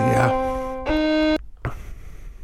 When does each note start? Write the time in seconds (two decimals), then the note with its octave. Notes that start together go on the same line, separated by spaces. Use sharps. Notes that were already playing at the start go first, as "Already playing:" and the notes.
Already playing: C4
0.87 D#4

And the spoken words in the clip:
Ja.